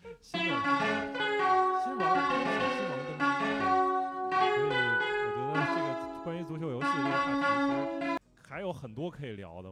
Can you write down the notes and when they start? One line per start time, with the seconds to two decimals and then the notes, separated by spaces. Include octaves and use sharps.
0.34 E4
0.49 C#4
0.64 C#4
0.80 G#3
1.15 B4
1.19 G#4
1.39 F#4
2.00 F#4
2.15 C#4
2.30 B3
2.45 G#3
2.60 B3
3.20 C#4
3.40 G#3
3.60 F#4
4.31 F#4
4.40 G#4
4.70 B4
5.00 G#4
5.55 C#4
5.60 E4
6.81 C#4
7.05 E4
7.11 C#4
7.41 C#4
7.71 E4
8.01 E4